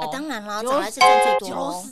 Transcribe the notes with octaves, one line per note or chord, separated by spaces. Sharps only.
G#4 C5 F#5 C6